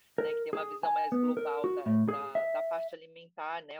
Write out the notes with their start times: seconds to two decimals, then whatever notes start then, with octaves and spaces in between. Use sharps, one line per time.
0.18 A#4
0.53 G#4
0.83 G#5
1.12 B3
1.37 A#4
1.64 F#4
1.86 A2
2.09 G#4
2.35 E5